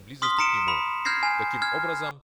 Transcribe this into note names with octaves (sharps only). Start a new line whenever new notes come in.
C6 D#6 F6 B6 G7
A#5 B6 C#7 D7 E7
B5
F6 G6 G#6 A#6 C7
G#5
F6 G#6